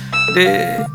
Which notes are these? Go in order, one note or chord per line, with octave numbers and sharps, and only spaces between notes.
E6
F5